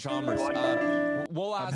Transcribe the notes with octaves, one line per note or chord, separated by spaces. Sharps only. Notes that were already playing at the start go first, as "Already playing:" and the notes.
D4 D5
E4
E4
E4
D4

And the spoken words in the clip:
Chalmers. We'll Uh, we'll I'm ask.